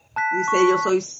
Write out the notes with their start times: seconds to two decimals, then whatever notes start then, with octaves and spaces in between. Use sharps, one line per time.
0.16 A5 F#6 B6
0.48 C#6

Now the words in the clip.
Dice, yo soy